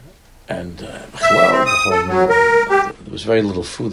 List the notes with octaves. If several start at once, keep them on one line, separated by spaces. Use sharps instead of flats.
E5
C4
D#6
A4
F#3
A#4
G4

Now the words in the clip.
and uh, the whole meal, and uh, there was very little food.